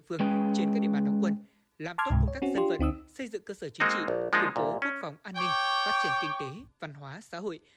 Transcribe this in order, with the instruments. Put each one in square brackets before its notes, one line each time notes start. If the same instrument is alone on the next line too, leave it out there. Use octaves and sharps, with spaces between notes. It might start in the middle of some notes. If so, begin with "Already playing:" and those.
[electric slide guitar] G#3 C#4 G#4 B4 G5
[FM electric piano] A5 C6 D6 F6 G#6
C#2 G#2 C3
C#5
C4 C#4 F#4
D4 F4 G4 C6
D2 C4 D#4 D#6 E6
[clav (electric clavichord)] G#3 A#3 C4 D#4 F#4
A#1
F3 G#3 A#3 D4 D#4
C2 A#2
C#4
[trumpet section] C#5 G5 [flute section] C#6 D6